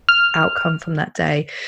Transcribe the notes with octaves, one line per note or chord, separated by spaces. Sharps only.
F6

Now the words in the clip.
outcome from that day.